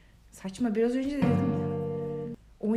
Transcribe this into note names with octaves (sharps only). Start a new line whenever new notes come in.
G2 D3 F#3 A#3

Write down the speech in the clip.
Saçma. Biraz önce de dedim ya. 10